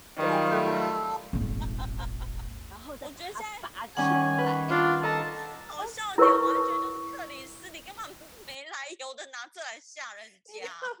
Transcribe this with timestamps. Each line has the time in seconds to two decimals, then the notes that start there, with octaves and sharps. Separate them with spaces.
0.17 D#3 F#3 G3 F4
0.51 A3
1.33 D#1 G#1
3.97 D#3 G3 C#4 F#5 G#5 C#6
4.38 B4
4.71 D4 F4
5.03 A4 D#5 A5 A#5
6.18 E4 A#4 B4 C#5 C#6